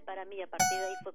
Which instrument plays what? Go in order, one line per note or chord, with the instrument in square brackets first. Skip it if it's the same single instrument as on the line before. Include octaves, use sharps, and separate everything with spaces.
[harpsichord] F#5